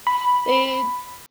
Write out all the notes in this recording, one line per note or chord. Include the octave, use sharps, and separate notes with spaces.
B5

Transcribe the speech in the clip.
E,